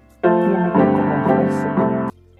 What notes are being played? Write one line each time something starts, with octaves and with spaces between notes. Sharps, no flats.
F3 A3 F4 C5
G2 D3 A3 C4 G4
G2 D3 A3 C4 G4
C2 C3 A3